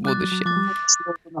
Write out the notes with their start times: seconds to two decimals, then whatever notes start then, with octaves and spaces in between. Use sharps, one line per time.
0.04 G3 D6 F#6 A6
0.19 F#3
0.32 F#3
0.45 F3 D6 F#6 A6
0.56 G3